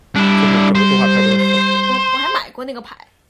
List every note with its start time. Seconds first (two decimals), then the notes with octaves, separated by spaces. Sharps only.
0.16 G3 D4 E4
0.75 C5